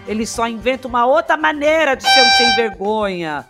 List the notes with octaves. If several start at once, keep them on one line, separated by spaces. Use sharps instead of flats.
G5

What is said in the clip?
Ele só inventa uma outra maneira de ser um sem vergonha.